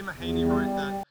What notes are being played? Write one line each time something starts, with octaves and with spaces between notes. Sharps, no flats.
E2
G3
G3